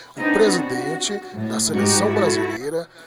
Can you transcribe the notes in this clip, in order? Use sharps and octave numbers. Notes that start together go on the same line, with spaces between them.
B3 C4 D4 D#4
F#4
A2
G#2 G3 D#4 F#4 G4
E4 F#4 A4